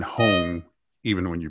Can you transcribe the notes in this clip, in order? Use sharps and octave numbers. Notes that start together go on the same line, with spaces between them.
D#5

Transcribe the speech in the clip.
hone even when you